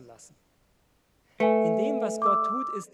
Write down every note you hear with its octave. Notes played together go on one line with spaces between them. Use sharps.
A3 B4 G#5
D6 E6